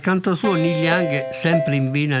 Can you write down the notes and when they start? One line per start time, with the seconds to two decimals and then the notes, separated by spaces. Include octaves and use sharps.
0.44 C4
0.91 E5
1.53 E5